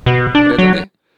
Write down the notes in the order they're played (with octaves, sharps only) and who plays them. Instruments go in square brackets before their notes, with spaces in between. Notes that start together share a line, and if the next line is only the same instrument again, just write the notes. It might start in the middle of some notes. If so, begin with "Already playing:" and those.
[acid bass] B2
D4
F#3